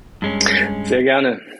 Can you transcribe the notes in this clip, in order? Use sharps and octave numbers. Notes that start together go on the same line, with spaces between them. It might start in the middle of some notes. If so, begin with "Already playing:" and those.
G2 G#3 C#4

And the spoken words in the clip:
Sehr gerne,